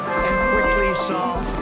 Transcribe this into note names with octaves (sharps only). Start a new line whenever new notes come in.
C5